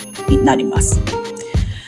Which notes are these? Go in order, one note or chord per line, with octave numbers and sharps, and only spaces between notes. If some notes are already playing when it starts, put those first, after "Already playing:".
G4
A#4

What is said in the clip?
になります。